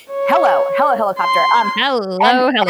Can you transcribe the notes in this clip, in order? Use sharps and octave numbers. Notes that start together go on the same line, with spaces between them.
C#5
C6